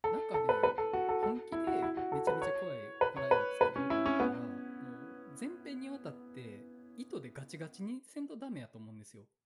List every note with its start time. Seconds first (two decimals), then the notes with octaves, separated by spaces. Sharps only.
0.04 A4
0.34 A4
0.49 B4
0.63 B4
0.78 A4
0.93 F#4
1.09 A4
1.23 A4
1.52 E4
1.67 F#4
1.82 E4
1.97 F#4
2.12 A4
2.27 B4
2.42 C#5
3.01 B4
3.16 C#5
3.31 B4
3.61 B4
3.76 C#4
3.90 E4
4.06 C#4
4.20 B3